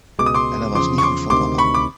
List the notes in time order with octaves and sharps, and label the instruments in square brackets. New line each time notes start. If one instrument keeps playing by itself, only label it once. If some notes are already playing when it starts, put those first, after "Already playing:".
[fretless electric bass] C#2 B2 G#3 [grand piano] D6
[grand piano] D#6
C6 D6
[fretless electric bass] E2 C#3 F3 [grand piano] C6 D6
[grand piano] C#6
C6 D6
[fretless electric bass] D2 C3 D#3 [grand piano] C6 D6
[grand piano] B5 C#6
D6